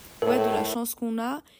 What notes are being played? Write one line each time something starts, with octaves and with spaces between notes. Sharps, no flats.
A2 A#4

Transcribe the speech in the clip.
ouais de la chance qu'on a